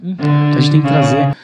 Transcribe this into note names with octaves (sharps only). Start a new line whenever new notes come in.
D3
C#3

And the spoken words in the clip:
Uhum. Então a gente tem que trazer